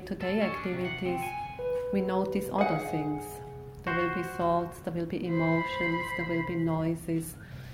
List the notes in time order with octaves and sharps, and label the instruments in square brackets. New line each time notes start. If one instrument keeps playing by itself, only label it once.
[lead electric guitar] A4
C#4
D4
C3
F#5
C4
G#5
[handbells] B4
[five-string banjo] G#4 F#5
[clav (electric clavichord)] F#4 C5
[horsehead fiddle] C5 B5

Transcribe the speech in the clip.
to day activities, we notice other things. There will be thoughts, there will be emotions, there will be noises,